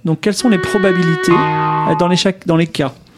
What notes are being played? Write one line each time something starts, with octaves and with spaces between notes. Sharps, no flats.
F#4
D#3 A5 C6 C#6 D#6